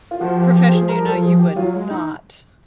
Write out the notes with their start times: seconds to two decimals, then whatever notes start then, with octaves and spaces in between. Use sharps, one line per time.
0.11 F4
0.20 F3 F#4
0.37 G4
0.54 G4
0.72 G#4
0.89 A#4
1.05 A4
1.22 G#4
1.39 G4
1.56 F#3 F4
1.74 G#3
1.90 D#4